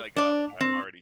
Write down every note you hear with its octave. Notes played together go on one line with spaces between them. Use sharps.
D4 D5
C4